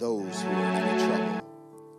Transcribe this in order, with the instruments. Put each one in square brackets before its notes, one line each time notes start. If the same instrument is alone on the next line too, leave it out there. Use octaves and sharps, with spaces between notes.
[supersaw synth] F#3 A3 G#5 A5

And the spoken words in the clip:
those who are in any trouble